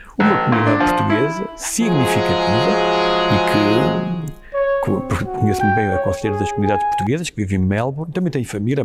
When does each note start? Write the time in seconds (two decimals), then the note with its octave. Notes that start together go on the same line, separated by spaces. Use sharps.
0.20 A1
0.52 A#2
0.67 D4
0.80 F3
1.10 E4
1.80 F3 F#3 G#3 G#4
4.54 C#5
4.86 C4
5.25 F#4
5.59 G5
5.91 C#5
6.23 G#4
6.64 G#5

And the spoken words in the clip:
uma comunidade portuguesa significativa e que conheço-me bem a conselheira das comunidades portuguesas que vive em Melbourne, também tenho família, a